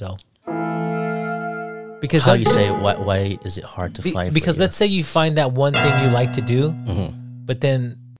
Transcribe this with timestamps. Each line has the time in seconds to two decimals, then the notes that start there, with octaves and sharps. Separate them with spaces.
0.47 E3 A3 A4 F5
2.46 G#4 B4
5.74 B2 E5 F5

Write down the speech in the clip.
though. Because how you say, why, why is it hard to be- find? because let's say you find that one thing you like to do, Mm-hmm. but then